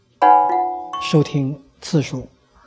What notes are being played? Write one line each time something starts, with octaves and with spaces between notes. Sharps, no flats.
D#4 B4 C#5 F#5 G#5 B5
F4 F#5
C#6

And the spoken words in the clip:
收听次数，